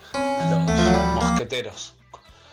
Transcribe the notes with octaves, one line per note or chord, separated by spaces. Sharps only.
C4 C#4
E3
D2 A3
F3
F#3
F3 G3
F3 A#3